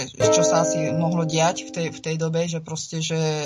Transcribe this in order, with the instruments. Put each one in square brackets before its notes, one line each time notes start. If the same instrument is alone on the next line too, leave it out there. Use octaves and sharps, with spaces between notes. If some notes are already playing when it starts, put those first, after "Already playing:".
[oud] C4 D#4 A4